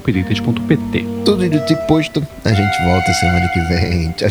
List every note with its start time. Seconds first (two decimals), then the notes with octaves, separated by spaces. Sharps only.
0.14 G2 A#3
1.51 E5
2.52 F5 F#5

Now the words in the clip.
pdite.pt. Tudo dito e posto, a gente volta semana que vem. Tchau,